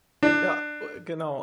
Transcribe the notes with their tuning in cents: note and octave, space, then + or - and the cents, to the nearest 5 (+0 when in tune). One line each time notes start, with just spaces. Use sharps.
D4 +20